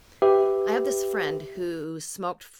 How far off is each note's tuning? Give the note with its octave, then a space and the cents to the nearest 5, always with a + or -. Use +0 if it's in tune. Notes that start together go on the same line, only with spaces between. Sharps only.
G4 +0 B4 +15 E5 -5